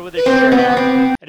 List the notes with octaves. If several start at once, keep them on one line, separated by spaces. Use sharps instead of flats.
B4
C4 C5
B3 B4
C4